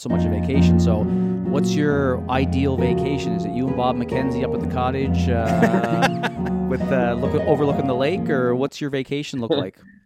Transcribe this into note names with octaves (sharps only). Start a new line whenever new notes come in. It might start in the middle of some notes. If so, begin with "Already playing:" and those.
F2 F3 A#3 C#4 D#4
F2 F3 A#3 C#4 D#4
A#2 F#3 B3 C#4
A#2 F#3 B3
F2 D#3 G#3 B3
F2 D#3 G#3 B3
D#2 C#3 F3 F#4 A#4
D#2 C#3 F3
D#2 D#3 A#3 C#4 G#4 B4
D#2 D#3 A#3 C#4 A#4 C#5
F2 D#3 G#3 B3
F2 D#3 G#3 B3
F#5
C#3 F3 A#3 C#5 F5
C#3 F3 A#3
D#2 D#3 F#3 B3
D#2 D#3 F#3 B3 B4 D#5
D#5
G#2 D#3 G#3 B3 A#4 C#5
B4 D#5
D#5 F#5
G#2 D#3 G#3 B3 C#5 F5
C#3 F3 A#3 C#4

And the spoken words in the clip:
so much a vacation. So, what's your ideal vacation? Is it you and Bob McKenzie up at the cottage uh, with uh, look overlooking the lake, or what's your vacation look like?